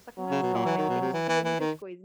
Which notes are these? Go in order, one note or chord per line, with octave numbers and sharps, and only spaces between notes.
F#3
C#3
B2
A#2
E3
D#3
B2
C3
E3
E3
E3
D#3